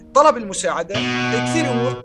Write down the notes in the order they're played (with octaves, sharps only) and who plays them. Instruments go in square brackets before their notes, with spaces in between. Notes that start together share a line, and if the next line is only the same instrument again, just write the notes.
[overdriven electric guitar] B2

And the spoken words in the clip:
طلب المساعدة. كثير أمور.